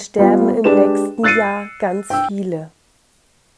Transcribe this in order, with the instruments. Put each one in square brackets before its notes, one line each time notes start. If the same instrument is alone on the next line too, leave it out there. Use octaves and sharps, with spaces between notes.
[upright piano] G3 B3 F4
G#3 D4 G4 B4 E7
E6 F#6 A6 C7 C#7 D#7
G5 E6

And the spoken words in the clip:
sterben im nächsten Jahr ganz viele.